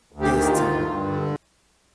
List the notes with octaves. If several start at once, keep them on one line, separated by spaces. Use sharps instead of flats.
D2
G4
D#3
D#4
D3 F4
G2
G2
D3